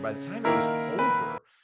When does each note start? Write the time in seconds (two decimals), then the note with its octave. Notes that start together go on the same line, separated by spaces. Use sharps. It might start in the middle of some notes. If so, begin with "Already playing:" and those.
Already playing: C#3
0.45 D#3 A#3 E4 A#4
0.99 B4